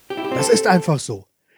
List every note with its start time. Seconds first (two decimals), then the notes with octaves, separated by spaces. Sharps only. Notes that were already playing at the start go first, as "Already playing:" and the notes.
0.10 G4
0.17 E4
0.24 G4
0.32 C4
0.39 A4